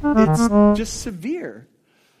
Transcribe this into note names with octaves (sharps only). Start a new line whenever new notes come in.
D4
A3
D#3
A#3
G#3